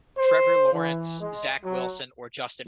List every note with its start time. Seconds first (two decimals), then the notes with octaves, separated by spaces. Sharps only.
0.16 C5
0.72 E3
1.20 G#3
1.63 F#3